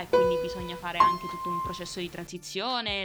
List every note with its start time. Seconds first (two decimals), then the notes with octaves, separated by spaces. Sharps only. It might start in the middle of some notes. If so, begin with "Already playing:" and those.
0.13 B4
1.00 C6